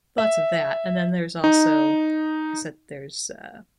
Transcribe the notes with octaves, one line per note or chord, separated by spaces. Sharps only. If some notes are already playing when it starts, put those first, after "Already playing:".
E5
D#4